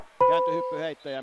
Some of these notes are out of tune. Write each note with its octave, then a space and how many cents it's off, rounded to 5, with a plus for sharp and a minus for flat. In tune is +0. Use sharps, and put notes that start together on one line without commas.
C5 -40 B5 +0